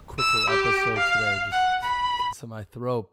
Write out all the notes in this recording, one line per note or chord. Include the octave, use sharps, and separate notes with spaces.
E6
G4
F5
F#5
B5